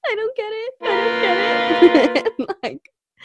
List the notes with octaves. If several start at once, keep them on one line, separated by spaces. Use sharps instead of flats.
A#3 F4 B4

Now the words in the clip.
I don't get it. I don't get it. like